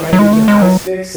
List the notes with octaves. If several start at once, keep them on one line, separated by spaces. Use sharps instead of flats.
F#3
G#3
A3
G#3
F#3